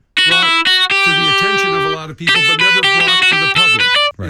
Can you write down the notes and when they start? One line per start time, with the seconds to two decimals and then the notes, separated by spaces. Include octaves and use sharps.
0.18 F#4
0.32 F#4
0.42 E4
0.67 F#4
0.91 G4
2.29 G4
2.36 A4
2.60 B4
2.84 G4
3.01 G4
3.08 F#4
3.23 F#4
3.33 G4
3.57 A4
3.80 B4
3.96 D5